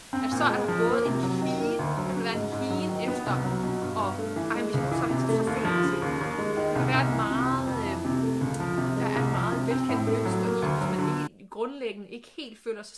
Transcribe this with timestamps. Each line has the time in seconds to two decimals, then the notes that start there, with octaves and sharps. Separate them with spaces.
0.13 C4
0.32 A#2
0.50 G#3
0.68 F3
0.87 A#3
1.06 C3
1.23 F#3
1.42 D#3
1.60 A#3
1.79 D2
1.98 F#3
2.16 C#3
2.34 G#2
2.52 G#2
2.70 F#3
2.89 D#3
3.08 B3
3.26 C2
3.44 F#3
3.63 B2
3.82 G2
3.99 G2
4.19 A3
4.36 E3
4.55 G#3
4.74 C#2
4.92 E3
5.10 C3
5.29 A3
5.47 D#2
5.65 F3
5.83 C#3
6.02 D#2
6.21 D#2
6.38 G#3
6.57 D#3
6.75 C2
6.94 C2
7.12 E3
7.31 C3
7.50 F2
7.67 F2
7.86 E3
8.05 C3
8.23 A3
8.41 C#2
8.60 F3
8.78 C3
8.96 G#3
9.15 C2
9.33 F3
9.52 C3
9.71 C4
9.89 A2
10.07 A3
10.25 F#3
10.44 A#3
10.62 D2
10.81 F#3
10.99 D3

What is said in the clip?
at så er der både en hien, der vil være en hien efter, og ej, hvis jeg nu tager den, hen, så, så føler jeg mig set og mødt. Der kan være et meget, øhm, der er et meget velkendt mønster i, hvis man en, grundlæggende ikke helt føler sig